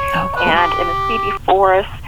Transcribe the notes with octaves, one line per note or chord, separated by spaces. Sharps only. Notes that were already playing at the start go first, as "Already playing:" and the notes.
Already playing: C#5
B4
G4